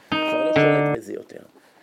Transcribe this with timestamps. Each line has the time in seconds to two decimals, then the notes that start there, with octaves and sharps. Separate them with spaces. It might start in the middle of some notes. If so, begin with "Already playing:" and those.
0.12 D#4
0.56 D3